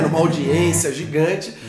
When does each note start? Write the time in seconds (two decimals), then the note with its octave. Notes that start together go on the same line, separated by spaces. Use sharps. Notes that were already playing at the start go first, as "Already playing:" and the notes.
Already playing: A2 F3
0.42 G2 E3 F4